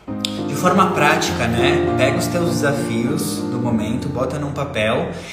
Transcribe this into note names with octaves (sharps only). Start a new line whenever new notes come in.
G#2 C4 D#4
D#3 D4 F4
G2 F4 G#4
D#3 F4 G#4
F2
C3 F3 D4 F4
A#2 D4 F4
F3
A#2 A#3 D4
F3
G#2 A#3 D4
F3 A#3 D4
F2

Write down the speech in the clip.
de forma prática, né? Pega os teus desafios do momento, bota num papel